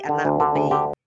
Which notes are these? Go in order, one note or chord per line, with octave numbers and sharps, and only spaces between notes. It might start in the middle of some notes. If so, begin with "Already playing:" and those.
Already playing: G4
D3
D2
D3
D2
D3 G4